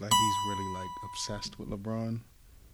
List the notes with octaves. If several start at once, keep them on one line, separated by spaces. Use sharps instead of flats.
B5